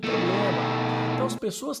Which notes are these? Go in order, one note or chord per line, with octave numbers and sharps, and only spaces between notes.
B2 A3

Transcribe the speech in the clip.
problema. Então as pessoas